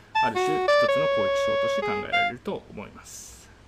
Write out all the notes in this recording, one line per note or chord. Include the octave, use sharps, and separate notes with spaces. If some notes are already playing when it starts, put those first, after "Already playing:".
A5
F#4
D5
C#5
G#4
F5